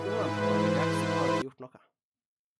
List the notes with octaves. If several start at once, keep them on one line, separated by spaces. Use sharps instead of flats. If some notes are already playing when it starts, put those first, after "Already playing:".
Already playing: G#2 E3 B4
C5